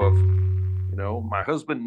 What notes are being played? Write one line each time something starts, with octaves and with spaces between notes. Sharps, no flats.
F#2